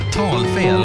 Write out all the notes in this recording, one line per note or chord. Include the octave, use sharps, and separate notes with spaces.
C6
A4
F#3
D#5
F#3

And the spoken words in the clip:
Talfel?